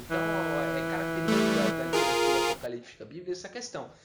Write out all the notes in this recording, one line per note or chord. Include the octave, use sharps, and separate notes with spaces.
E3
G3 A3
F4 G#4 A#4